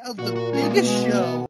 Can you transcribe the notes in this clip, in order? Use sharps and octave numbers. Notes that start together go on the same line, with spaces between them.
A#2 F#4
F#4
C#4
G#3
B2 A#3
G#3
A#3
B3